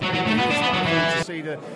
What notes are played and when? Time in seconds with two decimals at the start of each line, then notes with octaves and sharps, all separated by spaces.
0.02 F#3
0.13 F#3
0.26 A3
0.38 B3
0.50 D4
0.62 B3
0.73 F#3
0.85 E3